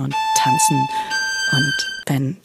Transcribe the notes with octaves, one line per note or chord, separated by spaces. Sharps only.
A5
G6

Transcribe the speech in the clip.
und tanzen. Und wenn